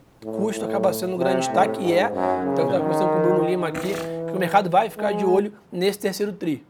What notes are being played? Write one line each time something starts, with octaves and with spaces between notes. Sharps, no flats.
A2
A2
C3
A2
G#2
F#2
C#3
D#3
E3
G#3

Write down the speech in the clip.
custo acaba sendo um grande destaque e é então, eu estava conversando com o Bruno Lima aqui, que o mercado vai ficar de olho nesse terceiro TRI.